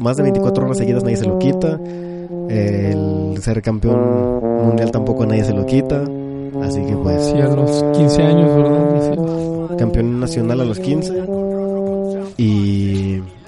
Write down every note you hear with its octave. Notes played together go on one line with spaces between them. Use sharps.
G3
G3
F#3
F3
F3
D#3
B2
A#2
C3
C#3
C#3
D3
D3
E3
F3
E3
F#3
G3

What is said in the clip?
más de 24 horas seguidas nadie se lo quita. El ser campeón mundial tampoco nadie se lo quita. Así que pues, Sí, a los 15 años, ¿verdad? Campeón nacional a los 15 y